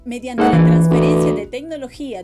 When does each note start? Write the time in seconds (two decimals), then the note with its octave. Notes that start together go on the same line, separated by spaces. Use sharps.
0.38 G#2 A#3 A4 F#5
0.53 A#1 E3
0.91 D2